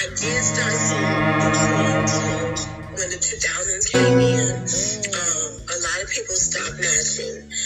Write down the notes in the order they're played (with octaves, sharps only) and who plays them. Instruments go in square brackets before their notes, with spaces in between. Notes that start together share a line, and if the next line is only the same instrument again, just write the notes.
[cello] A2 D#3
[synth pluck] B2 F#3 C4 B4 F#5 G#6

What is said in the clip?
Start seeing the trend change when the 2000s came in. Mm. Um, a lot of people stopped matching,